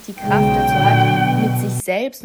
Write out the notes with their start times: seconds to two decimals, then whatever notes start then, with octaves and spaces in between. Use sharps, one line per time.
0.21 B1 C#3 G#3 G5
0.70 A#2 D3 F#3
1.07 B2